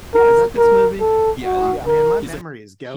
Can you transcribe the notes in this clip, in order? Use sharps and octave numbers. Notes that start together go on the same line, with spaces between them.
A#4
A#4
A4
F#4
A#4